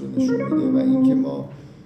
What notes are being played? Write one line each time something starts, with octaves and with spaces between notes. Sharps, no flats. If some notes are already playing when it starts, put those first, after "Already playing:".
C4
A#4
C#5
D#4
C4